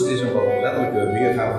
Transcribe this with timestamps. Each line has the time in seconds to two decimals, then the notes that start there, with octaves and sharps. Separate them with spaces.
0.02 D5
0.17 B4
0.32 B4
0.47 F#5
0.62 D5
0.76 F#5
0.92 F#5
1.06 F#5
1.21 D5
1.36 D5